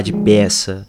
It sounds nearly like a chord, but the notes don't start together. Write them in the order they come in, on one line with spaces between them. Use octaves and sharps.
F3 D3 G#3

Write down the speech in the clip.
de peça.